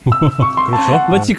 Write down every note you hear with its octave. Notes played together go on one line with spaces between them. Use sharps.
E6
C#6
C6
A5
F#5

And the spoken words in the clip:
뭐 그렇죠. 마치 네.